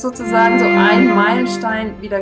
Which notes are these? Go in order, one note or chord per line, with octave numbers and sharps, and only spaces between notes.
G3 F4